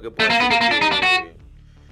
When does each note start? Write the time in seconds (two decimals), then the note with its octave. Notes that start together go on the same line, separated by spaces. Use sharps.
0.20 A3
0.30 A#3
0.40 B3
0.51 A#3
0.61 A#3
0.71 D4
0.82 D#4
0.92 D4
1.03 F#4